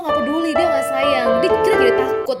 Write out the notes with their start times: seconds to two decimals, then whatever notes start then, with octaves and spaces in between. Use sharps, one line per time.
0.09 D5
0.56 E5
1.03 D5
1.26 C5
1.50 A4
1.73 G4
1.96 A4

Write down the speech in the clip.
nggak peduli, dia nggak sayang, hmm. dia, kita jadi takut,